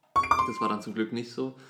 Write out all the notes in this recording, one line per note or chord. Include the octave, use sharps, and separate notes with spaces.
C#6
D7
D6
C6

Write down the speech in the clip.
Das war dann zum Glück nicht so.